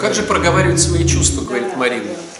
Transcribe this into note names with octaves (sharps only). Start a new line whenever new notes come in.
E2 C#4
D4
C#3 F3 D#4
E4
E2 F4
F4
C#3 F3 F#4
F#4
C2 C#4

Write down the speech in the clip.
как же проговаривать свои чувства, говорит Марина?